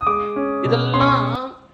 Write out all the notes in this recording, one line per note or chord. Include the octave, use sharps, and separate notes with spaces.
D#6
G#3 D6
C#4
B2
C#4 C6
C#6
C6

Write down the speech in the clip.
இதெல்லாம்